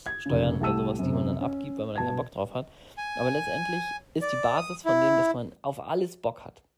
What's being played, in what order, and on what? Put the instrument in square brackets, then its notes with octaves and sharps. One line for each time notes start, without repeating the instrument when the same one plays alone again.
[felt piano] G#6
F1 C#3
C2 A3 G4 A5 E6 D#7
F#2 C3
C#4
B2 A5 G#6
[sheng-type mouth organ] G#5
D5
D#6
E4